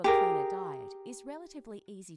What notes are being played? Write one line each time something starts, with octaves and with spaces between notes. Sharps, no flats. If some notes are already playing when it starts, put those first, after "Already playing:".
G4 G#4 A#4